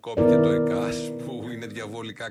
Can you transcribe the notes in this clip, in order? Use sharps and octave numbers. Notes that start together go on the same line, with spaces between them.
D#3 B3 E4 A#4 D5